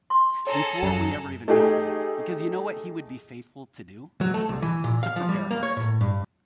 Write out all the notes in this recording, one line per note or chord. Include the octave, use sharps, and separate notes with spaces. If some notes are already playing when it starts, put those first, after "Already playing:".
C6 C#6
G#4 A4 C#5 A#5
F#2
A3 D#4 G4 G#4
F#3
A3
C2
E3
A#2
F5
F3
G3
A#3
C#5
A2
G2